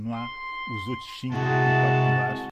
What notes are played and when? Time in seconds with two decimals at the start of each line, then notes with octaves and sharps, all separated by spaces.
0.14 C6
1.32 C3 G#3 E4 F#4 A5